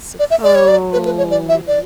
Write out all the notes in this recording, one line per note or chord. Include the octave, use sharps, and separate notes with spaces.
D5
E5
D5
C#5
D5
B4
B4
C#5
D5
E5
D5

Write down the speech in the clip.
So, Oh.